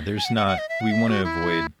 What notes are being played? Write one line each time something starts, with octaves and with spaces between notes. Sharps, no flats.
G#5
F#5
F#5
F#5
D#5
E5
F#5
E5
F#4
E4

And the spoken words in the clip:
there's not, we want to avoid